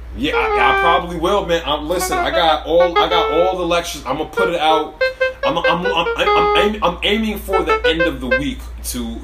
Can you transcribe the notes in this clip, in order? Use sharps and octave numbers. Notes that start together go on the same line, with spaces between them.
A#4
A4
G#4
G4
F#4
F#4
F4
E4
D#4
F#4
G#4
A4
A#4
A4
C5
C5
C#5
C5
B4
A#4
G#4
A4
A4
B4
C5
C5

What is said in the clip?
Yeah, I, I probably will, man. I'm listen. I got all I got all the lectures. I'm gonna put it out. I'm I'm I'm I'm, I'm, aim, I'm aiming for the end of the week to